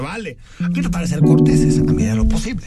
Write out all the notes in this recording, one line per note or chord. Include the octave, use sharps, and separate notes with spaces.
F3
D3 D#3 A#3 B3 D4 F#4
A3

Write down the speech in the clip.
vale. Hay que tratar de ser corteses en la medida de lo posible.